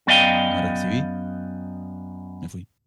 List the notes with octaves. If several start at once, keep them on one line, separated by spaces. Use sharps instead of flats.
F#2 B3 D5 D#5 F5 G5